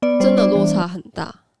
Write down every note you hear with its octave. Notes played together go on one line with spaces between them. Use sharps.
B3 D5
G3 C5
D4 D5
E3